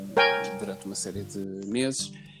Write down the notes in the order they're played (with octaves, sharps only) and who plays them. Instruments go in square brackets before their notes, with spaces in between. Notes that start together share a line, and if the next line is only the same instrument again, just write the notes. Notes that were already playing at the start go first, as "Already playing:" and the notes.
[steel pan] A#4 C#5 G5 G#5